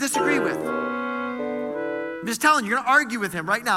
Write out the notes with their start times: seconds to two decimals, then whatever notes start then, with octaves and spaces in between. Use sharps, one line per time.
0.14 D#2 D#3 F3 E4 F#4 A5
0.65 B3 C#4 C5
1.39 D3
1.73 E4 B4